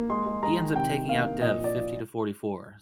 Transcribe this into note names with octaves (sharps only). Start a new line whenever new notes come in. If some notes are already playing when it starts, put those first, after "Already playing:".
Already playing: A#3
G#3 C6
G#3
G#3 A#5
D#3
C3 G5
C3
A#3 F5
A#3
A#2 D#5
F3
D5
F3